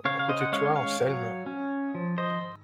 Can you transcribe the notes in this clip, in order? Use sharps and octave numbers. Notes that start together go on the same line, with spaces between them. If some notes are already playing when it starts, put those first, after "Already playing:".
C#3 C#5 F5
F5
C5 D#5
F#5
G#3 C#4 C#5 F5
C#5 F5
F#3
C#4
F3
C5 D#5